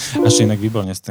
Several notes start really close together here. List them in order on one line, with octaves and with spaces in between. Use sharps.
D4 F4 B4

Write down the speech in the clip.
Ešte inak výborne